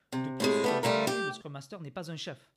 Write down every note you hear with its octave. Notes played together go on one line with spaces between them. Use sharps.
C3
A2 C3 G#3
G3 A3 B3
G3 A3 F4 A#4
G4